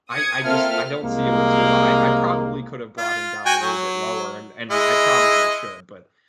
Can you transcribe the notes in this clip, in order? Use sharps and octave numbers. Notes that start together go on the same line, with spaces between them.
D#6 G#6 C#7
A#3 C4 F4 A4 E5 F6
C2 G#3 A#3
F4
F#4 G5 G#5
F#3
G#3 E4 D#5